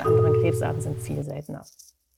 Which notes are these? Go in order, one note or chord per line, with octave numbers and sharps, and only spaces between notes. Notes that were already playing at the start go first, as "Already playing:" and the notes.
G2 A#2 F#4 A4 D#6